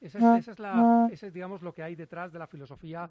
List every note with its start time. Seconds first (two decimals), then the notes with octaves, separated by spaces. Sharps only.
0.19 A#3
0.73 A#3